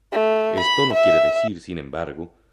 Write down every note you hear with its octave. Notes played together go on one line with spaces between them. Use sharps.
A3
B5
E5